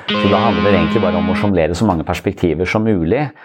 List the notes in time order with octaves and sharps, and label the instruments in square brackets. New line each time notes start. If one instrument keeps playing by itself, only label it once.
[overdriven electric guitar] G#3 C5